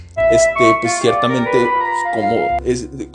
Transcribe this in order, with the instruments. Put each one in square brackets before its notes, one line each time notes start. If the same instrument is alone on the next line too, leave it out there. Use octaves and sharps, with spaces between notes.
[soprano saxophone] E5
E5
C#6
F4
D5
A#4
B4
B5
A#5
F5
F5